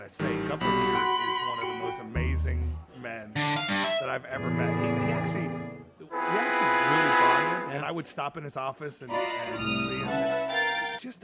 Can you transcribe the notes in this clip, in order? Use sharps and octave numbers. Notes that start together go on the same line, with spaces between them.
A1 D#3 G3
B1 G3 F#4 B5
F#5 G5 C6
F#4 G5 C#7
D#2
D3
F5
G2
E5
E2 A2 C#3 A#3 G#4 D5
B3 C4 E4 F4 G#4 B4
F4 F#4 D5 D#5 A#5 B5
C2 A2 D#6 F6
C#4 B4 E5 F#5 A5
A#4 F5 G5 A6